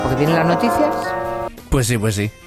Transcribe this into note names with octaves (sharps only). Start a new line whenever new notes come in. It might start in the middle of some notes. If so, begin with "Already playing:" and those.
Already playing: G#2 D#3 G#3 C4
G#2 F#3 A#3 D#4
F4
A#2 F#3 A#3 F#4